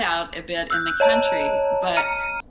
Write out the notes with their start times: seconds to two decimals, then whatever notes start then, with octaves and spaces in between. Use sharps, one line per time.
0.70 E6 F#6 G6
1.00 C#5 D#5 A5 A#5
1.96 A#5 F6 C#7 D#7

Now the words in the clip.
out a bit in the country, but